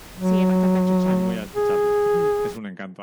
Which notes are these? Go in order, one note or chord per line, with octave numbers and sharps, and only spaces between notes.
F#3
G#4